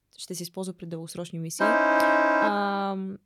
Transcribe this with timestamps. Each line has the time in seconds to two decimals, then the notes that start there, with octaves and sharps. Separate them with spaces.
1.60 C#4 D#4 E4 C5